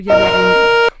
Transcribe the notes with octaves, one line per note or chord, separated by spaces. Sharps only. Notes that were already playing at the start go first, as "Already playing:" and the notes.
A#4 D#5